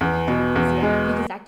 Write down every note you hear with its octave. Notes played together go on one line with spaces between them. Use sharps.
E2
B2
E2
G#3